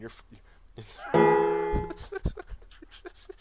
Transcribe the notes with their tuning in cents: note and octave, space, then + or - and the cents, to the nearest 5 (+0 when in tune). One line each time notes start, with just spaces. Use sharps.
F3 -35 G#4 +0 B4 -35